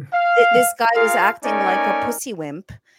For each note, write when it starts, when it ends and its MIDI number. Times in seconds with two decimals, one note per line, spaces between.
0.13 0.68 77
0.96 1.30 65
0.96 1.30 68
0.96 1.30 70
0.96 1.30 77
1.44 2.16 57
1.44 2.16 61
1.44 2.16 63
1.44 2.16 70
1.44 2.16 74
1.44 2.16 80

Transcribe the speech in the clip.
Th- this guy was acting like a pussy wimp